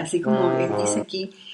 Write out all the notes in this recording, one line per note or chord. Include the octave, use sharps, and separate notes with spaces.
C3
G#2